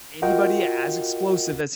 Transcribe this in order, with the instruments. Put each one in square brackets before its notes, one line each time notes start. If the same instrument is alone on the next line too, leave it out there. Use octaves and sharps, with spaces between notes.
[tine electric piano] F4 F#4 A#4 D#5 F#5 G5